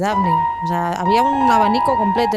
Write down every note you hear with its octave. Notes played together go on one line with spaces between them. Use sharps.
B5
A#5
A#5
G#5
A#5
G#5
B5
B5
A#5
G#5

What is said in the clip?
Daphne. O sea, había un abanico completo